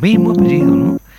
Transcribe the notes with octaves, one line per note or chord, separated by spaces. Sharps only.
F3
F3
C#4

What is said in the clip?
mismos apellidos, ¿no?